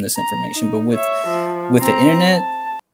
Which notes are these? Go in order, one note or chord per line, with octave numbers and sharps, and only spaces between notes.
A#5
D#4
C#5 E5
F3
C4 A#5
A5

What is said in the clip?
this information, but with with the internet,